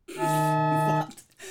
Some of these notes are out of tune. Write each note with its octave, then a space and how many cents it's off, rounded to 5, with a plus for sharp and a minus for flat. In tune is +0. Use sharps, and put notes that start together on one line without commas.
D#3 -20 E5 -45 A5 -30